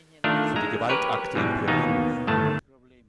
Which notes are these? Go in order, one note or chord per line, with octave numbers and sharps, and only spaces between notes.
D#3 A3 D4 F4 A#4
G#3 A#5
G4 A#4 B4 C#5
G#2 B2 E3 G3
D#2 B2 A#3 B3 D#4
G1 A2 D#3 A3 A5